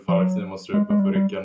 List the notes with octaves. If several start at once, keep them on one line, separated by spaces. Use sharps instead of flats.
F3
F#3
G#3
G#3
G3
G3